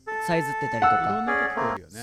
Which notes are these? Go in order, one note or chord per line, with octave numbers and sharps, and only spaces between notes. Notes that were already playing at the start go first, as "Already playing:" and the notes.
A4
F#5 E6
C#4 G#4 D5
A3 A#3 C4